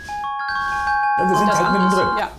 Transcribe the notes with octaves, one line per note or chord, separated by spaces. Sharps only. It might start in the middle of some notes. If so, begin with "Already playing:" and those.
Already playing: G#6
G#5
C#6
F6 G#6
G6
C#6
G6
G#5
G#5 G6
G#5
G#5
C6
F6
F6
C6
F6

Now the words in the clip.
ja, wir sind halt mittendrin. Ja.